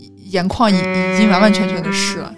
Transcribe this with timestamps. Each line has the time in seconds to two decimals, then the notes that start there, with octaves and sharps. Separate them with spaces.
0.69 F#3
1.85 G3